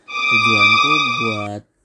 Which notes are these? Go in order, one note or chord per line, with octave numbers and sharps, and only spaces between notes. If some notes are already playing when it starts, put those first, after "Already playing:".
D6 D#6